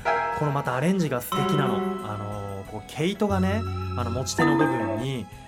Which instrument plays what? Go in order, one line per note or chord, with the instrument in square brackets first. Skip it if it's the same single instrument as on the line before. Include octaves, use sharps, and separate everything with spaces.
[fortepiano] A#4 E5 F5 G5 G#5 E6
[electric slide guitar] F#3 G3 F#4 [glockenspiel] C6 E6
[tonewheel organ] F#2 E6
[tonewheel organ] B3 [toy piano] E4 F#5 D#6
[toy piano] D4 D#6 [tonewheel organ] C5
[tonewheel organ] C#5 E5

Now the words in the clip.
このまたアレンジが素敵なの。あのこう毛糸がね、あの持ち手の部分に